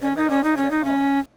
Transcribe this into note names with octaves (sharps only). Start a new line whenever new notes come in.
C#4
D#4
C#4
D#4
C#4
D#4
C#4